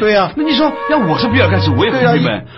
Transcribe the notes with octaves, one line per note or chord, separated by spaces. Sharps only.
A#4 C#5
G2
E3